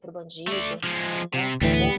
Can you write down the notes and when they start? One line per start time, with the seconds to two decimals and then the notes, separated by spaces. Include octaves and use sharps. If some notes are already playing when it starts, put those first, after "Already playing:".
0.48 A3 D5
0.83 F3 G#3
1.33 C3
1.61 D2 A2 E3 G3 C4
1.73 B3